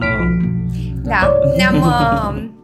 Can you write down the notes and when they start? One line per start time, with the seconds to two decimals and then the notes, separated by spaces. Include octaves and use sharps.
0.01 B1 C#3 F6 B6 D7
0.20 F3
0.40 F1 B1
1.22 C2 G#2 C#5 D5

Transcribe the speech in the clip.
uh, da, ne-am, uh,